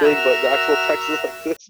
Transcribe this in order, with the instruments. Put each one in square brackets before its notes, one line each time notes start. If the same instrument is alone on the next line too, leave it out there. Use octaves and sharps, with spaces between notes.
[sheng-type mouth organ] F#4 A#4 E5 E6 F6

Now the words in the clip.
big, but the actual text is like this?